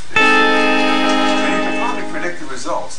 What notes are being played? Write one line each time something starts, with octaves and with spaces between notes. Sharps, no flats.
G#3 C4 D#4 G#4 A4